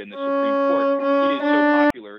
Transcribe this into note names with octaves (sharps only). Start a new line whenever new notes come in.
C#4
C#4
D4